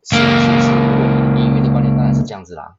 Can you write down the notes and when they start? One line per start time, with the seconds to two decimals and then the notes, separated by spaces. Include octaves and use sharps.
0.12 C#2 A#3